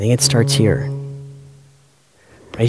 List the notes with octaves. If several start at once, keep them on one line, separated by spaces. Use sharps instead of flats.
C#3